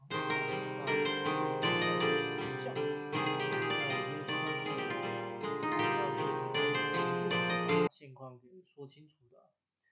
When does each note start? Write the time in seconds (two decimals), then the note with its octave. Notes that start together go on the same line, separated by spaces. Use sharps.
0.10 C3 D#3 G#3 C5
0.30 A#4
0.48 C3 G3
0.87 D3 G3 A#4
1.05 C5
1.25 C3 D#3 G#3
1.62 A#2 F3 G#3 D5
1.81 D#5
2.00 D3 G3 D5
2.38 C3 G3
2.75 D3 G3
3.13 C3 D#3 G3 G#4
3.26 G#4
3.40 G4
3.52 A#2 G#3 G4
3.62 G#4
3.70 D5
3.80 F5
3.89 C3 G3 D#5
4.28 C3 D#3 G#3 D5
4.46 A#4
4.65 C3 G3 G#4
4.78 G4
4.90 F4
5.03 A#2 G3
5.41 D3 G#3
5.63 D#4
5.72 F4
5.79 A#2 G3 G4
6.17 C3 D#3 G#3
6.54 D3 G#3 D5
6.75 C5
6.94 C3 F3 G#3
7.30 A#2 F3 G#3 D5
7.50 D#5
7.68 D3 F3 G#3 F5